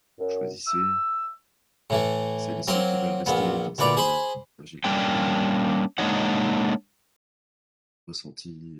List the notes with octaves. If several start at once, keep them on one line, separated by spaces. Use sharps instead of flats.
F#2
E6
A2 E3 A3
F#3 A#3 C4 C6
A#1 A#2 B3
D2 A#2 B4 D5 A#5
G#4 C5 B5 C6
G3 A#3 C#4 D4 G5
G#3 A#3 D4 D#4 C#5 F#5